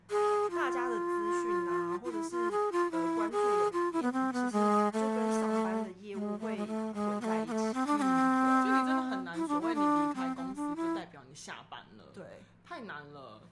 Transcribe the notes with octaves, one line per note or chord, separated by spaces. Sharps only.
G#4
F4
F4
E4
F4
G#4
F4
E4
G#4
F4
E4
B3
C4
B3
G#3
A3
A3
G#3
A3
G#3
A3
G#3
B3
A3
B3
A3
C4
D4
D4
C4
E4
D4
E4
D4
C4
C4
D4
E4